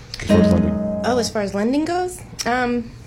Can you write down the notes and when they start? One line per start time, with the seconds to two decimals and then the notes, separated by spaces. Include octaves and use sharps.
0.29 F#2 G#3 D#4 D#5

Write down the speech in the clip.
as far as lending. Oh, as far as lending goes, um,